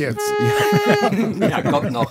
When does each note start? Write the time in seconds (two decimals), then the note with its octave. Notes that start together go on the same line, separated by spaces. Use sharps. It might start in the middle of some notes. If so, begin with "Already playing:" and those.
0.17 G#4